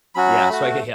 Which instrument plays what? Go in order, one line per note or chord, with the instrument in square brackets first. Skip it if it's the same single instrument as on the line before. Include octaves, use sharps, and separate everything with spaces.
[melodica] F#3 C#4 F#4 B5
A3 F#4